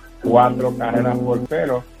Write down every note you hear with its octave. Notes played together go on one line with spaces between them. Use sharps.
B2 A3 C4 F#4
B2 A3 C4 F#4